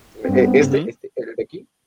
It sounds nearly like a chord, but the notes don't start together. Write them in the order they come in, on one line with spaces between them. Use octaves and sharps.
C4 G2 B3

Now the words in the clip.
e, este, este, el de aquí,